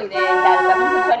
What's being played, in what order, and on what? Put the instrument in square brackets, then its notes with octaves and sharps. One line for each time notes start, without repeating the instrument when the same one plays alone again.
[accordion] F#4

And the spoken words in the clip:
y de la educación sexual